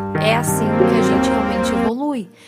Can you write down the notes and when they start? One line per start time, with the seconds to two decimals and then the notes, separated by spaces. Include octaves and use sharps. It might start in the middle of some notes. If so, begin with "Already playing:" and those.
Already playing: G2
0.15 D#3
0.47 G2 A#3 C4
0.80 F#3
1.12 D#2 A#3 C4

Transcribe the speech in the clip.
É assim que a gente realmente evolui.